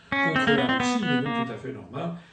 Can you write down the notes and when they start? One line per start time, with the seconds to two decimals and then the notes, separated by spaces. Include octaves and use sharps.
0.12 C#4
0.36 C4
0.47 A#3
0.58 B3
0.69 C4
0.80 B3
1.03 B3
1.26 A#3